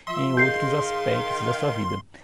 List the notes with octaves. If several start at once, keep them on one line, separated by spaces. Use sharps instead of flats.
F3 E5 C6
D#3 G#4 F5 G6 C7